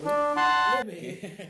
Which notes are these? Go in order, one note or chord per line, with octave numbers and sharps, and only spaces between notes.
D4
F#5 A5 C6